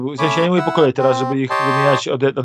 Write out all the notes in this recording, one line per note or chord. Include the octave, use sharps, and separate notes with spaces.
A3 C#4 C#5 B5 D6
E4 F#5 E6
C4
G4 C#5 D#5 G5 A5 C6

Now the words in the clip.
był, w sensie ja nie mówię po kolei teraz, żeby ich wymieniać od, od